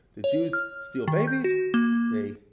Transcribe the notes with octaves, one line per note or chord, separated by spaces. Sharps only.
C#5
F6
D#3
G6
F#4
A#3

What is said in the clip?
The Jews steal babies, they,